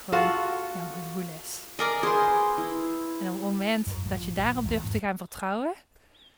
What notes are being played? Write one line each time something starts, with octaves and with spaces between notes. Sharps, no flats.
F4 F#4 A4 F#5
G#4 A#4 D5 D#5
G#4 B4 C5 C6
E4
F#2
A1
F3
A#1
E2
G#2